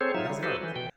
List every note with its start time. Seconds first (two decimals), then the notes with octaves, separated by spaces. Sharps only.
0.01 C4 G#4 A4 C5 C#5
0.14 F#3 D#4 F4 E5
0.30 G3
0.43 F#4 G4 A4 B4 C5
0.63 E3
0.76 B2 G5